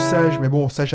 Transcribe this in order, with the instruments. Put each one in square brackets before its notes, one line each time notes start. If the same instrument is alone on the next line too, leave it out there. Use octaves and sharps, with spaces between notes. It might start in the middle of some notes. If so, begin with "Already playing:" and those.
Already playing: [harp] C#3 E3 B3 [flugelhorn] E4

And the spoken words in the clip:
Sage, mais bon, Sage